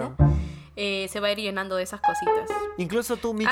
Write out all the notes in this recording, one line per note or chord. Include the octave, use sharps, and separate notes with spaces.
D2 D3 F3
G#5
A4
G#4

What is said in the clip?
vida, eh, se va a ir llenando de esas cositas. Incluso tú, Michi.